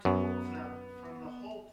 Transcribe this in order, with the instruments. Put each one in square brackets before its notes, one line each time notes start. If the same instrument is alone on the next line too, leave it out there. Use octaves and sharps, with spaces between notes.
[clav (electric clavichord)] F#2 [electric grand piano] B3